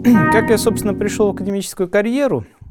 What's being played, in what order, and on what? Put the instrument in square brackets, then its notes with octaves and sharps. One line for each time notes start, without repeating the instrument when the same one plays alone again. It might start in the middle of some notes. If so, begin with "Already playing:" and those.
Already playing: [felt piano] E2 B2 F#3 A#3 C#4
[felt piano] E2 B2 F#3 A#3 C#4 [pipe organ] D#4
[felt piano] B2 F#3 A#3 C#4